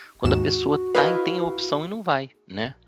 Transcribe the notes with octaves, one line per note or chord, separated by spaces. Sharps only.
D#2 G#2 F#4 E7
E4 F4 A#4 B4 D#5 F5